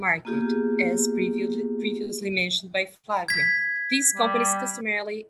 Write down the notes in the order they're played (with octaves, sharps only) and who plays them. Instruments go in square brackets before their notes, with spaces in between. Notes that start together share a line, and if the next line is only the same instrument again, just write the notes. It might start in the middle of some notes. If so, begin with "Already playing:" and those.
[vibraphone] A#3 B3 F4 G4 G#4
[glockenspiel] G#6 B6
[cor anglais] G3